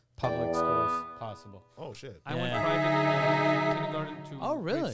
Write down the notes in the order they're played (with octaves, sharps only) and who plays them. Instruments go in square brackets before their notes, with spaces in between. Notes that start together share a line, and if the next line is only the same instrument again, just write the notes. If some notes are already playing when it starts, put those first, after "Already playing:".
[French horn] E2 [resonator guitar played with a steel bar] D5 G5
[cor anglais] B3
[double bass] D3 F#3 [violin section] D#4 [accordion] G#4 E5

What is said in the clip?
public schools possible. oh, shit. I Yeah. went private uh, from kindergarten to Oh, grade really?